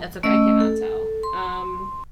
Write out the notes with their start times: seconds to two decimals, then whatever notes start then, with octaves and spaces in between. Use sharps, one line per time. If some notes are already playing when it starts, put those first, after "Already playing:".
0.23 A3 C#4 D#5 E6
0.60 A4
1.23 C6